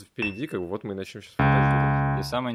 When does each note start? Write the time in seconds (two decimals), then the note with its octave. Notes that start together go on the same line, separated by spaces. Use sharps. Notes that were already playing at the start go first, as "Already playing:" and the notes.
0.22 E7
1.39 C#2